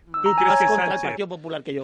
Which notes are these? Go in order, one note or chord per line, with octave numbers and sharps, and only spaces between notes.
E6
A#5
G#5
C#5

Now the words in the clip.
¿Tú crees que contra el Partido Popular que yo.